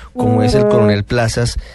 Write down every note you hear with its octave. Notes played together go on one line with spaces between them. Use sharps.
B3
G#3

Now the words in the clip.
como es el coronel Plazas,